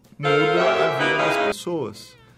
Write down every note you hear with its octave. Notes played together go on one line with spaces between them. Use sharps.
F4 A4 A#4 C5 F5
F#2 A#2 G4 C#5 E5
A#3 D#4 E4 B4
A2 C#3 D#4 G#4 F5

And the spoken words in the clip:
muda a vida das pessoas.